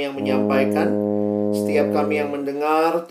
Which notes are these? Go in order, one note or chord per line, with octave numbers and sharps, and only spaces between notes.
G#2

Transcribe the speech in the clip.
yang menyampaikan, setiap kami yang mendengar,